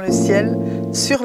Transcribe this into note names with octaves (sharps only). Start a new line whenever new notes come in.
A2 F3 A#3 C#4 F4